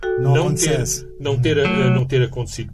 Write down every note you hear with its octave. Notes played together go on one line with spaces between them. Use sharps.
F#4 A4 G5
F#3 A3